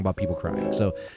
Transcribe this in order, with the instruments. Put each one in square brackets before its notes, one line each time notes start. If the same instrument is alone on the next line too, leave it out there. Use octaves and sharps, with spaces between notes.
[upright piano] C#5
C5
[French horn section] C3 D#3 G#3 C#4 F#4 [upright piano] B4
[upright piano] C#5